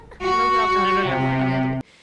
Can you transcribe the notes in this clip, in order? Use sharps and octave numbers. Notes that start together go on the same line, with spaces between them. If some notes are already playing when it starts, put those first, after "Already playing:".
F#4
C3